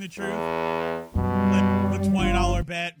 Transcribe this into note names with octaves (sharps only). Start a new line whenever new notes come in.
E2
F#2 B2 G3
G1 F4